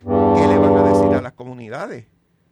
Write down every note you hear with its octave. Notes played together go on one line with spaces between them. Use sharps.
E2 G2